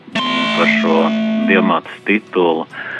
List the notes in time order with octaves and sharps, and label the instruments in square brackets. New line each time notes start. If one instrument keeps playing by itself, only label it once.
[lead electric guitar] A3 C6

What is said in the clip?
mm, par šo dievmātes titulu